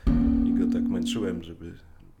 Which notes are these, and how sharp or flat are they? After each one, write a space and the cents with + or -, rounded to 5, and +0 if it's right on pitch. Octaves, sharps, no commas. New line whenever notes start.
A#3 +30 C#4 +0